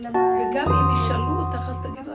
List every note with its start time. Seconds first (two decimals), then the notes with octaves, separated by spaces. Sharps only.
0.14 F#4 A5
0.66 F2 D#3 C5 D#6